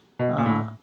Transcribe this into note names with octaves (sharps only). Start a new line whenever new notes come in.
B2
A#2
A2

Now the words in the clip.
呃，